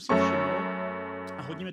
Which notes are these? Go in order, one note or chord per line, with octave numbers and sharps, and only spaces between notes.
F#2 A3 C#4 C#6